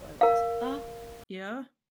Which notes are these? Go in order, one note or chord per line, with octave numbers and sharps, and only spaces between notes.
A#4 F5